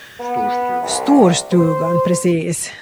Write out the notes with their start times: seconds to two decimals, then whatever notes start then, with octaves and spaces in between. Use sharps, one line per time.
0.19 B3
0.81 C2
1.52 C5